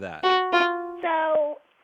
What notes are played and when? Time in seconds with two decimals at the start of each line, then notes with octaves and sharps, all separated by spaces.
0.23 F#4
0.53 F4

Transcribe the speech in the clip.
that? So,